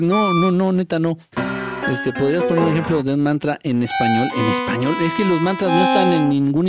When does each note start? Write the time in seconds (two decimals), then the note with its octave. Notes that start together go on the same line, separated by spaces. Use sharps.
0.12 D6
1.37 B1 C3 G3 F6
1.82 C#4 G#6
2.15 C4
2.39 B3 F#4 B4
2.57 G#2 A#3 G#4 C5
2.84 E2
3.86 F#5 G5
4.32 B3 C6
4.82 E4
5.65 C4 G#5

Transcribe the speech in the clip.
No, no, no, neta, no. Este, ¿podrías poner un ejemplo de un mantra en español? En español, es que los mantras no están en ningún